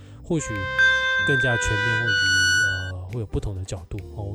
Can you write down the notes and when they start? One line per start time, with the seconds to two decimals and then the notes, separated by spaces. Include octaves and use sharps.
0.41 C5
0.79 G6
1.48 B4
2.08 F#6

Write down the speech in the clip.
或许更加全面，或许呃会有不同的角度哦。